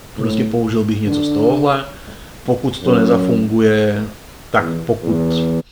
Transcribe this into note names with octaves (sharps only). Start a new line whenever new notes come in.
A2
D3
F#2
E2
E2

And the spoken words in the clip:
Prostě použil bych něco z tohohle. Pokud to nezafunguje, tak pokud